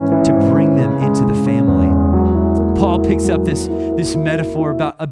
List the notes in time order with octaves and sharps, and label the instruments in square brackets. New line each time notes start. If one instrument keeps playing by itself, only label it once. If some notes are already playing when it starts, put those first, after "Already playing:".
Already playing: [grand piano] G#2 E3 C#4
E3
G#2
C#4
C#3
G#3
C#3
C#4
E2
G#3
F#3
E4
A#3
E4
A#3
F#3
A#3
E4
A#4
E4
A#3
E4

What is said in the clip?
to bring them into the family. Paul picks up this, this metaphor about